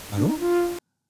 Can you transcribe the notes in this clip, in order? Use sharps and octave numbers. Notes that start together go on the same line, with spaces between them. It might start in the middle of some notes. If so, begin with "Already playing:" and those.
D4
D#4
F4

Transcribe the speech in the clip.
Waarom?